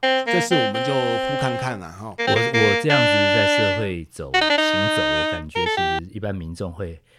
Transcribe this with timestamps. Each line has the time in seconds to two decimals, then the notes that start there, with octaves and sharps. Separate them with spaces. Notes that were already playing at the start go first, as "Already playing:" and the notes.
0.03 C4
0.27 A#3
0.51 C4
0.75 C4
2.19 A#3
2.27 C4
2.36 A#3
2.54 A#3
2.90 D4
4.34 F#4
4.42 D#4
4.50 D4
4.58 D#4
5.56 A#4
5.66 A4
5.77 G4